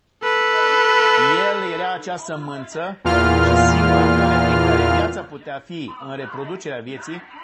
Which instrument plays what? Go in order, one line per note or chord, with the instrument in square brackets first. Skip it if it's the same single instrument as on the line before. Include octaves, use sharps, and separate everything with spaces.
[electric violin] A4 B4
[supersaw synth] E2 A#2 F4 F6